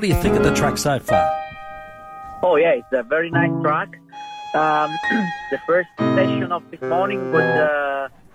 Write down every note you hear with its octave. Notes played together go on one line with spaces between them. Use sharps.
F3
D2 B2 E3 G#3 G#4
C#4
D6
D#5 G5
C#3 E3
G#5
A#6
A2 C3 D#5
C3
B2 E3 G#5